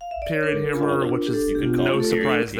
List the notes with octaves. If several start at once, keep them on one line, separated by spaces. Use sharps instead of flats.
F5
E5
D5
C#5
D4 A#4
F4
D4
G4
D4 A4
G4
F4
G4
A3
A4
D4 A4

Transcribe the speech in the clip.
period You humor, it- which is you could call no surprise piece.